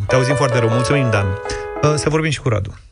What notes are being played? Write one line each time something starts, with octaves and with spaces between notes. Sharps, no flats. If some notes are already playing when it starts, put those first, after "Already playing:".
B4 D5
B4 D5
A4 C#5
A4 C#5
C#5 E5
G#4 B4
G#4 B4
E4 G#4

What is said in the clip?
Te auzim foarte rău. Mulțumim, Dan. Uh, să vorbim și cu Radu.